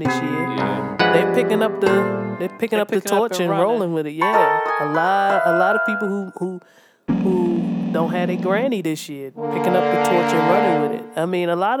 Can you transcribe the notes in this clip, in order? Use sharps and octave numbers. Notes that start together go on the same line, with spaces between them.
C3 B3 G#4
C2 G#2
G2 E3 F3 G#3 B4 F#5
A#2 G3 F4 A4 C5
G5 A5 B5 C#6
A4 A#4 D#5 A5
G#5 D#6
B4
B4 E5 F5
F3 G3 A#3 C#4
D3 A#3